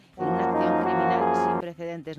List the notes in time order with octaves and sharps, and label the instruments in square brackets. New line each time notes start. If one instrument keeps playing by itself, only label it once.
[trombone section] F#2 F3 A#3 F#4
D#4
F#4
G#4